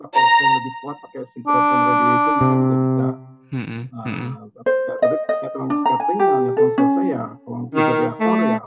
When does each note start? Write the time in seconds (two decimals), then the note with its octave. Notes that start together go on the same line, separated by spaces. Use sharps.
0.16 A#5
1.47 D4
2.41 C3
4.66 C5
5.02 D#5
5.29 D#5
5.70 D4
5.86 A#5
6.00 G#5
6.19 G4
6.57 A4
6.78 C#4
7.75 D#3
8.19 A3